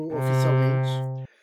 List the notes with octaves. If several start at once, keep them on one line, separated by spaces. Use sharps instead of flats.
C3